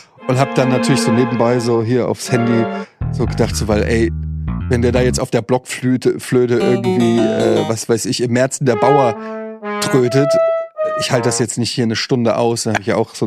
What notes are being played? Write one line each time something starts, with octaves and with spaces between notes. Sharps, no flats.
A#3 A4 C5 G#5
G3 A4 C#5 F5
D#1
G1
D#2
D#2
A#1
F2
C#2
G3
F#3
F3
A2
F4
D#3
G#4
A3
G#3
E5
D#5
A#2